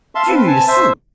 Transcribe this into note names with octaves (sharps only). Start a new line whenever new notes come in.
E5 F5 A5 C6
C4 B4
G#5 A5
C5 E5